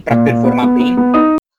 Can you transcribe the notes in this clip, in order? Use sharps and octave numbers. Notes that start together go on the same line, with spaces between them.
A#2
A#2
B3
B3
B3
B3
D#4 D#6